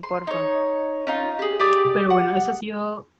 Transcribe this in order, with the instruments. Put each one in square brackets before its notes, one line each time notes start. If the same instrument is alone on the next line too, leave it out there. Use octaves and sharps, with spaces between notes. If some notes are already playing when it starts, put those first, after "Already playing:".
[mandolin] C6
D#4 C#5
C#4 D#4 F4
G4 G#4
G4 D5 D6 D#6
F#5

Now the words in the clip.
porfa. Pero bueno, eso ha sido